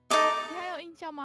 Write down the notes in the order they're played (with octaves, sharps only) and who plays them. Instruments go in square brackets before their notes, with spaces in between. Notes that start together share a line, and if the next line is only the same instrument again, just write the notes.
[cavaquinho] D#4 A4 D#5 D6